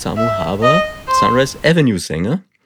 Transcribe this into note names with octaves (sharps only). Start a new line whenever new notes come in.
E5
D#5
C5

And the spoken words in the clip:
Samu Haber, Sunrise Avenue Sänger.